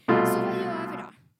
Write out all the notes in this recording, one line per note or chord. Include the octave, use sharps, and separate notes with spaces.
C2 B2 A3 F4